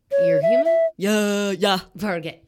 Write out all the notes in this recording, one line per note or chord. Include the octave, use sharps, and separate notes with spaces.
C#5
E5
E5